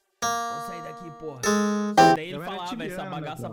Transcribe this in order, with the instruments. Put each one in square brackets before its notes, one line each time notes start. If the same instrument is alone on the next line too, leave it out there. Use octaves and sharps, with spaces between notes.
[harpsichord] A#3
G#3 A4
[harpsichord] E2 C4 [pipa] G4